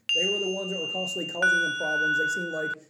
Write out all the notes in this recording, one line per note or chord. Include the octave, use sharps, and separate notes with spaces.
F7
F#6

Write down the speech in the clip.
They were the ones that were constantly causing him problems. They seemed like